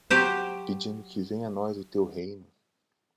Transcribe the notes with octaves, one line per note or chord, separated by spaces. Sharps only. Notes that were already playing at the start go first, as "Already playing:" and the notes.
F#3 G4 C5